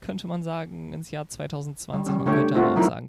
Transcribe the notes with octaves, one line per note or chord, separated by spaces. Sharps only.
G3
G3 C#4
D3 A3 G4 C#5
A3 C4 F4 F#4
F3 F#3 D#4 E4 A#4